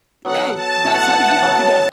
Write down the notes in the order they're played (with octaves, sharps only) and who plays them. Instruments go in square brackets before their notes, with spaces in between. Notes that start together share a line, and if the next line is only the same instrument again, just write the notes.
[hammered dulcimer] F#3 B3 F#4 A4 [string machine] F#5
[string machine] A5
[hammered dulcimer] B2 A3 E4 [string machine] F#5
[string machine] F#5
[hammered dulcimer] C#3 F#3 C#4 F#4 [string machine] A5